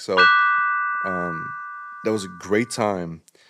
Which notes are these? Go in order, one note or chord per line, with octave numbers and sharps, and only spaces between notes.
B5 D6 F#6 G6 B6 E7